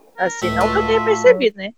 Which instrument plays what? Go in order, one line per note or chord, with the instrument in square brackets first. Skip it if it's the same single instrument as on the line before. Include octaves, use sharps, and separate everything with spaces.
[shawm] A#4
[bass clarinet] C#2 [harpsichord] A2 A3 [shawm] E5
[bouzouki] F4 F#4 A4
[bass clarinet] F#3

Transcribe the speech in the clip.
Assim, não que eu tenha percebido, né?